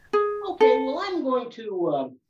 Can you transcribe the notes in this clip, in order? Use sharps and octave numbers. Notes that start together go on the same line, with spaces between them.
G#4
A4